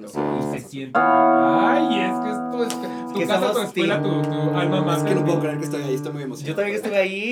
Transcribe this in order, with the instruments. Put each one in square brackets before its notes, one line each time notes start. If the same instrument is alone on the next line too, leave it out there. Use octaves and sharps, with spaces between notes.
[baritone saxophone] D2
[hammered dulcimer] E3 B3 C#5 F5
[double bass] D3 [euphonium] D#3